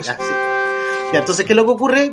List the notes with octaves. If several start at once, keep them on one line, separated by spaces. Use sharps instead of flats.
G4 C5 G5